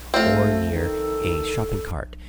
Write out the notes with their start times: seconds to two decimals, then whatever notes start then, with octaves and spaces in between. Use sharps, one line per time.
0.14 A3 C4 F4
0.72 D#3 A4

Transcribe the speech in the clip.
or near a shopping cart.